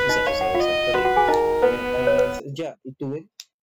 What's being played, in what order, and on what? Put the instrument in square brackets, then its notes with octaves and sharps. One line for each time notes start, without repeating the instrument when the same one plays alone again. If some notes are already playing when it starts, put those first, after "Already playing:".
Already playing: [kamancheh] B4
[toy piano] D#4 D#5
[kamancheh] C#5 [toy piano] F5
[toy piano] F#5
F4 F5
[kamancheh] D#5
[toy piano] F#4 F#5 [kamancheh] B4
[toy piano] F#4 F#5
G#4 G#5
[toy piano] D#4 D#5 [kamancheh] A#4
[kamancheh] B3 [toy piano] B4
[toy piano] C#5
B4